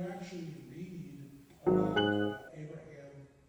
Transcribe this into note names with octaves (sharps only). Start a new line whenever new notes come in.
G#1 F#3
G#2 G#4 F#6 F#7